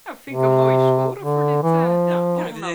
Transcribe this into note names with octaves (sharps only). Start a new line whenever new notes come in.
C3
D3
E3
F3